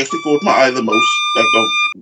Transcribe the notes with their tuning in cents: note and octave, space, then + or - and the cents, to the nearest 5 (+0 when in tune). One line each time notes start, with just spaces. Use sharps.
D6 -20
D6 +40